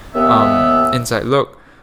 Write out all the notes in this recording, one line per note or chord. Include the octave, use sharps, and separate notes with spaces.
D#2 B3 E5